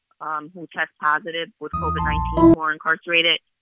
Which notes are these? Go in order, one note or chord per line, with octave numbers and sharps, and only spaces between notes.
E2 D#6
A#1 A5 C6
A#2 E3 E4